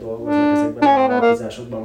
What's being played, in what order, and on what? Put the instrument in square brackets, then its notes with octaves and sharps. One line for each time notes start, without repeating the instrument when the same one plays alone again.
[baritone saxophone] D4
D4
C#4
C4
B3
A#3